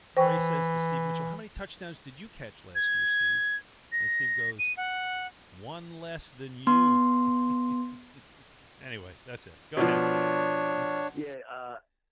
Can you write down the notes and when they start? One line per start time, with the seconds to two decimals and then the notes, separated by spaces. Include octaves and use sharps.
0.17 E3 C5 G5 C#6
2.75 G#6
3.92 A#6
4.59 D#7
4.77 F#5
6.67 B3 C6
9.77 B2 F3 D4 C#5